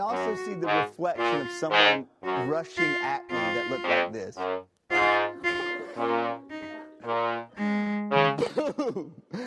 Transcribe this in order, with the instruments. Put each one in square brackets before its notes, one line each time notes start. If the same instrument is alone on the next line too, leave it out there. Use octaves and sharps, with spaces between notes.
[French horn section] F#2 [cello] F#4
[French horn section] G#2
[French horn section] A#2 [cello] F4
[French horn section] G#2
[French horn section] F#2 [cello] F#4
[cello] F4
[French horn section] F2 [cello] F4
[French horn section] F2
F#2
[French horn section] G#2 [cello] F4
[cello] F4
[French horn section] A#2 [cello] C#4
[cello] D#4
[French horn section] A#2
[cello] G#3
[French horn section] C#3